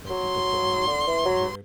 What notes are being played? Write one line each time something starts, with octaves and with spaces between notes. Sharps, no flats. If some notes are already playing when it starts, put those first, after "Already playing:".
F#3 C6
D3
E3
F#3